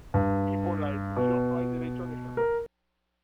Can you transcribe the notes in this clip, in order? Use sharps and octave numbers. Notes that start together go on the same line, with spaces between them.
G2
B2
A#4